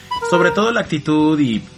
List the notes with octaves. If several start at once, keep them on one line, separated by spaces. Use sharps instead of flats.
B5
A#4
A#4